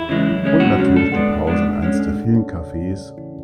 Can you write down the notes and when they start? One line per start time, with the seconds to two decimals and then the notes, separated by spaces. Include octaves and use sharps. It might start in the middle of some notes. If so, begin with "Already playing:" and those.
Already playing: E4
0.09 C#3 E3 G#3
0.26 F#2
0.43 C#3 G#3 C#4
0.60 F#2 F#4
0.78 C#3 G#3 C#4
0.96 A2 A4
1.13 G#3 B3 D4
1.30 A2
1.47 G#3 B3 D4
1.65 G#2
1.82 G#3 C#4
1.99 G#2